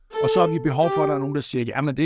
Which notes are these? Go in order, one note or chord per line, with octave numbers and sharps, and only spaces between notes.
A4
G4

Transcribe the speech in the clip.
og så har vi behov for, at der er nogen, der siger, ja, men det